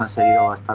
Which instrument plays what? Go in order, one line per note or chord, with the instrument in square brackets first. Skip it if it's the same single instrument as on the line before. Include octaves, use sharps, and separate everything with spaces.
[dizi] F5